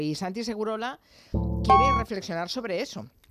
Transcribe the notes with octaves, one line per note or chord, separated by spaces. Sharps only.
C#2 A2 F3
G5 C#6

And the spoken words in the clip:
Y Santi Segurola quiere reflexionar sobre eso,